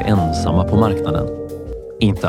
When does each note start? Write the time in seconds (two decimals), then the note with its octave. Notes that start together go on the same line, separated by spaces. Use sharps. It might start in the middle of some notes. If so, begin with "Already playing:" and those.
Already playing: F2 G5
0.18 F5
0.32 F1
0.46 D5
0.74 D3 A#4
1.04 D5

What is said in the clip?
ensamma på marknaden. Inte